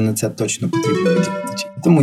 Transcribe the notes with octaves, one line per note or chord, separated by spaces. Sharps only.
E4
A4
F#4
B4
G3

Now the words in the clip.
на це точно потрібно виділити час. Тому